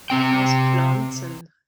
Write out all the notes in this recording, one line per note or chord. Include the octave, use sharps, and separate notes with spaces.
C3 C4 G5